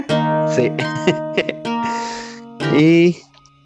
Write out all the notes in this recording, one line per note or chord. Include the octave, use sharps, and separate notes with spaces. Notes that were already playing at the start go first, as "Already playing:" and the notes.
D#3 A#3 D#4
D#4 C6
A#3 A#4
D3 E3 G4 A#4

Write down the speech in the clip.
Sí. y